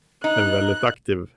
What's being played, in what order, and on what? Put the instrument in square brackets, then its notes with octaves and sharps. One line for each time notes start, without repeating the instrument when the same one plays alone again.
[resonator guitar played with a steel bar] D#4 [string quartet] F#6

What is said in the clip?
En väldigt aktiv